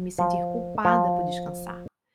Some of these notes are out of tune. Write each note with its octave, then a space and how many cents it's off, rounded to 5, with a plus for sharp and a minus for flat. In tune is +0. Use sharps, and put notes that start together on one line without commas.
F3 +0
F3 +10